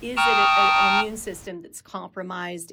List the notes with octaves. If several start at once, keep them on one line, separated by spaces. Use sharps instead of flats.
G5 A5 A#5 C#6 D#6 F6